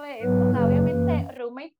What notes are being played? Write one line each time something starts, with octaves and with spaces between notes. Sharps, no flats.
G#2 F#3 B3 B4
F#2 C#3 F#3 A#3 B4
F#2 E3 A#3